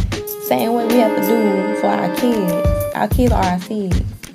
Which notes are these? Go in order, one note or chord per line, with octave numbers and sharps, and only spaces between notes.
G#4
D4 D#4 C5
D5